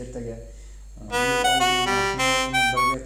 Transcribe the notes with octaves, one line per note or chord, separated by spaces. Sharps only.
B3
F#5
F#4
G3
C4
G5
C#6